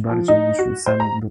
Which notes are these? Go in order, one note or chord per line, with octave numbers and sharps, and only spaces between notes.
F3
D#4
F#4
C5
A#5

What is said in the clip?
bardziej niż sami do